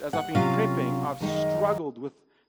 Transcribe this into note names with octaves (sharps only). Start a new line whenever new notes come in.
F#5
C3 F#3 C#4 F4 F5
F#2 D#3 G#3 D#4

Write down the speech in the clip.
As I've been prepping, I've struggled with,